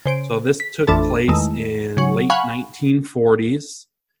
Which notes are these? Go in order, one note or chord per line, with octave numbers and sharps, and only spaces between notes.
C#3 C5 D7
B6
A1 F2 E3 D4 A4 A5
E2 D#3 G#3 A3
C#3 F#3
F5 F#5 G#5 B5 C#6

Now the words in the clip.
so this took place in late 1940s,